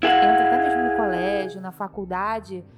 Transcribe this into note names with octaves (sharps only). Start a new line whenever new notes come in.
E4 G#4 F5 F#5